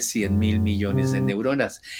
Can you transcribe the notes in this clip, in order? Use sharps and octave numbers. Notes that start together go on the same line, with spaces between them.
F#2
C3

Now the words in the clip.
100 mil millones de neuronas.